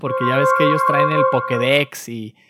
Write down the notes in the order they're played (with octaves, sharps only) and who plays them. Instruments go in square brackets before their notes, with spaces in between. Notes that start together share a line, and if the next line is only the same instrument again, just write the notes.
[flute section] C5 C#6 F6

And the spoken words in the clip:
Porque ya ves que ellos traen el Pokédex y